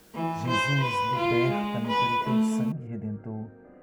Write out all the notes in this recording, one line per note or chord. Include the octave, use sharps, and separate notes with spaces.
E3
C5
B4
F4
G#3
B4
A3